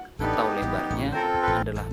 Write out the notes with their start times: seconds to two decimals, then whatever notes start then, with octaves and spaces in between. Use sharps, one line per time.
0.20 B3 D#4 G4 A4 B4
1.12 C4 F4 A4 A#4 C5
1.42 A4 B4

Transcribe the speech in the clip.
atau lebarnya adalah